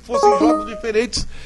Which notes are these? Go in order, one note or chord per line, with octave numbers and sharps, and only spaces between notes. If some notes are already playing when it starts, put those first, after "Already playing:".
C#5
G#4
C#5
D#4
D#5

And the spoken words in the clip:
fossem jogos diferentes.